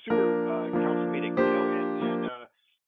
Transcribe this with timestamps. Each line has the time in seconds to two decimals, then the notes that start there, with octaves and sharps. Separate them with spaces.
0.10 F3 A#3 D4 A#4
0.73 F3 A#3 D4
1.37 F3 A#3 D4 G4 C5
2.00 F3 A#3 D4